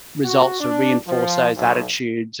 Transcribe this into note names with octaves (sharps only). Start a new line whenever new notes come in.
F#4
D4
F3
B1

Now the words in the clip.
results will reinforce those attitudes.